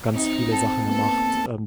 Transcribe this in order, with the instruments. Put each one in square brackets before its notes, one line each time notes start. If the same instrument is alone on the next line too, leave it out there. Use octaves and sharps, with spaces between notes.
[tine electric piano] C4 [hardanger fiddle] D#4
[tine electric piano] C4 [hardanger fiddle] A4
[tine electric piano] A#3
[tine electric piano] B3 [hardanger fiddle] A4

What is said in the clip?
ganz viele Sachen gemacht, ähm,